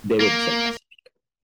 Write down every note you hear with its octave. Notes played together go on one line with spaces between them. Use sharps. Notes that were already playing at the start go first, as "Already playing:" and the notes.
A#3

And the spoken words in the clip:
debe de ser pacífica.